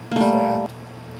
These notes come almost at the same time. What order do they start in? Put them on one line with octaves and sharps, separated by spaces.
A#3 A3 G3